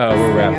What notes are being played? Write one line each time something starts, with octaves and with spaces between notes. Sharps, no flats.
F#2 D3 F#3 E4 F#4